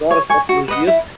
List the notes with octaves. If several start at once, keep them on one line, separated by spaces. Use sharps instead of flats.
C#5
G#5 C#6
F#4
B4 D#5 F#5
E4